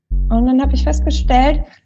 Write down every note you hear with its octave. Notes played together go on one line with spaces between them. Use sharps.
F#1
B1
F1